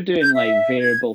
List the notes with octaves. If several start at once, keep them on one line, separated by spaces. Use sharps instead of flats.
G6
E5
G#6